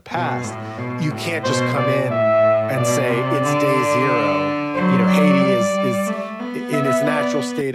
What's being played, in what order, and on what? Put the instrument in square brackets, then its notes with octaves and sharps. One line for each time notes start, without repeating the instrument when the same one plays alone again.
[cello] B2
A2
B2
A2
[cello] B2 [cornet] C5
[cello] B2 [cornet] D5
[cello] A2 [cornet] E5
[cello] B2 [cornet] D5
[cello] C3 [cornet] D5
[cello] D3
[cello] F#3 [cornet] C5
[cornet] D5
[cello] G3
G3
A3
B3
[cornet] E5
D5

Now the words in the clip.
past. You can't just come in and say it's day zero. You know, Haiti is is in its natural state